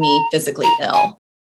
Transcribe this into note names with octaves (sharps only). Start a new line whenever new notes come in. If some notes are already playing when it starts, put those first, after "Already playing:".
Already playing: A#5
A#5
G#5